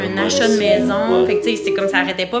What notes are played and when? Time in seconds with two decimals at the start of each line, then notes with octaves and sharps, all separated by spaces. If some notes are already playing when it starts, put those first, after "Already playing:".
0.18 E4
0.31 C#5
0.43 G#4
0.63 D#5
0.77 B3
0.92 D5
1.08 F#4
1.28 G#4
1.43 E4
1.63 G4
1.79 D5
1.92 C#4